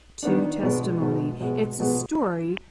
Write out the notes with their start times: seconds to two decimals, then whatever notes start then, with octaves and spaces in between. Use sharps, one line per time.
0.23 D#3 B3 D4
0.63 B2 G#3 B3
1.02 B2 G#3 B3
1.40 B2 G#3 B3
1.80 B2 G#3 B3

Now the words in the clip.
to testimony. It's a story